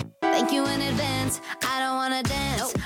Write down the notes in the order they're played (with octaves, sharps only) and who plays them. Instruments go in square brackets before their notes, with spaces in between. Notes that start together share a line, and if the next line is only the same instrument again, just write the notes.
[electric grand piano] E4 G4 F#5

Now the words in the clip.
Thank you in advance. I don't wanna dance.